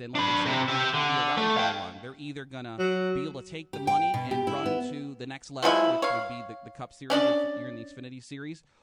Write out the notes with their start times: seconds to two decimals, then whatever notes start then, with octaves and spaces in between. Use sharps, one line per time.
0.15 D4 B5
0.46 C3
0.69 G4 E5
0.94 D3
1.37 A3
1.57 F5 G5
2.79 F#3
3.73 G4
3.87 G5
4.14 B2
4.31 G4
4.47 E4
4.66 B3
5.62 F3 F#3 G#3 E4
6.02 C#5 F5
7.10 C#4 D4 D5 D#5